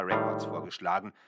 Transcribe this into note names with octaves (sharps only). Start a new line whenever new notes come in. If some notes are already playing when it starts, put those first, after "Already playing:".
A2 D#3 G3 F5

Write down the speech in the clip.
Records vorgeschlagen,